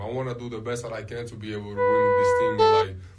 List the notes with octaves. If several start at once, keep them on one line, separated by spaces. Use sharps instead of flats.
B4
A4